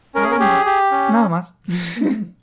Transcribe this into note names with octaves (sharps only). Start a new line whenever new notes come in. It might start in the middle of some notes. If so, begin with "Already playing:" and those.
C#4 A#4
G#4
A#4
G4 G#4
G4
C#4